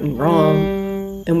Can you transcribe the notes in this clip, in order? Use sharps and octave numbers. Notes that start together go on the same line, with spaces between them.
G3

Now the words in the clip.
and wrong, and